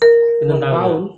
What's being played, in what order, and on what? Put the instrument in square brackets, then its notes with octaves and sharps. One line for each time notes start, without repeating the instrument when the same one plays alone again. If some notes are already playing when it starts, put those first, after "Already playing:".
[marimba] A#4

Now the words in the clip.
Pinten tahun? tahun?